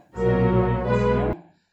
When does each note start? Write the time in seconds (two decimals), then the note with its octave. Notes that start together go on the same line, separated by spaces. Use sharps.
0.16 B1 A#2 F#3 A#4
0.85 B1 B2 G#3 B4